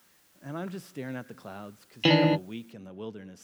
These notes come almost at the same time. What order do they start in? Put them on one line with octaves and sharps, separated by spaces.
E3 D#3 D4